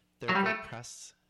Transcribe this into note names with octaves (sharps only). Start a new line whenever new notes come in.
F#3
G3
A3